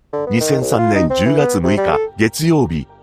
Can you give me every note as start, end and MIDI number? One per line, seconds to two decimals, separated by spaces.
0.13 0.26 50
0.27 0.37 59
0.40 0.59 51
0.61 0.77 36
0.78 0.95 65
0.95 1.05 63
1.10 1.21 60
1.26 1.36 52
1.39 1.57 59
1.63 1.77 48
1.77 1.92 55
1.93 2.05 69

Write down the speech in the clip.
2003年10月6日、月曜日、